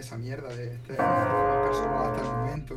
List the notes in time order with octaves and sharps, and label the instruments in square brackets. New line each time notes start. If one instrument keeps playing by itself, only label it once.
[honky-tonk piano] G1 [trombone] C4
[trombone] G#4
A3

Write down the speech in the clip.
esa mierda de este el disco más personal hasta el momento,